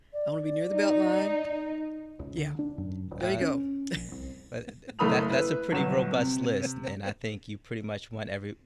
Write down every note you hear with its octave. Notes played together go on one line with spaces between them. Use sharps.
D5
D#4
C#2
D3
D4
F#2
D#1
C#4
A#1
C2
F#1 A3 A#3 B5 D#6 F7
E4 B4
G1 F#3 E7
C3